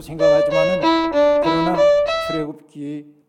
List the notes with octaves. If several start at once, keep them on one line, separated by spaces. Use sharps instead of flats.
D5
C#5
E4
D4
E4
D5
E5